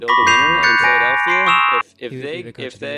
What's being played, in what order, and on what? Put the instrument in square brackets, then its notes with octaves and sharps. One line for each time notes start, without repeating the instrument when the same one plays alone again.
[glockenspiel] B5 C#6 D6 A#6 B6
G6 C7 D#7 F7
F#6 G6 A6 C#7
G#5 A#6 D7
C6 C7 D7
C#6 D#6 E6 E7 F7